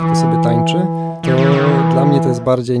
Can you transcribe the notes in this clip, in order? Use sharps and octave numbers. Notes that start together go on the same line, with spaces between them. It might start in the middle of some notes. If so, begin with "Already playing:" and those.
Already playing: E3
E3
E3
D#3
E3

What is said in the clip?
kto sobie tańczy, to dla mnie to jest bardziej